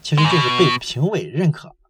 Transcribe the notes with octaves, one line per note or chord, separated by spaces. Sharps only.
G#3
G#2
B2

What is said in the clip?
其实就是被评委认可。